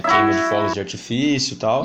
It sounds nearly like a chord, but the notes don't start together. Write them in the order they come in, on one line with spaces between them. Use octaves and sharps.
E5 E4 F#4